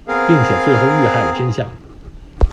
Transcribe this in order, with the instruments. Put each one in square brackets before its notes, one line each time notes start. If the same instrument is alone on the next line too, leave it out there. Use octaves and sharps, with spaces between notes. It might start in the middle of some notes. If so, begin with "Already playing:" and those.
[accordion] B3 C4 G#4 A#4 F5